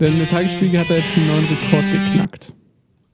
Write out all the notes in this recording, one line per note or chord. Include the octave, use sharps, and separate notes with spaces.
F3 F5
B4
G3 G#4
B3 F#4
G3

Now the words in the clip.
Denn der Tagesspiegel hat da jetzt einen neuen Rekord geknackt.